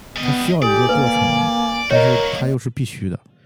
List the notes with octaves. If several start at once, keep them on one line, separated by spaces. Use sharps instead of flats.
G3 B3 D#5
G4 A4 D5 G#5
A#3 B4
A#3 F#4 A#4 C#5 D#5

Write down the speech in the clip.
它需要一个过程，但是它又是必须的。